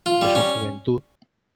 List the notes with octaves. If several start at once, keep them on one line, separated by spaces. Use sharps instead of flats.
F4
G3
C#4